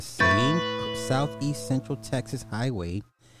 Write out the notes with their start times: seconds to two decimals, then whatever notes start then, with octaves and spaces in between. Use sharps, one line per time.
0.20 A2 E4 B4 C#6 G6 A6